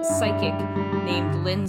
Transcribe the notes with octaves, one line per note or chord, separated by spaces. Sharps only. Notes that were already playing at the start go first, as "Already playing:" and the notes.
Already playing: E4
G2
G3
G3
G3
G3
G3
G2
D3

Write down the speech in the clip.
psychic named Lynn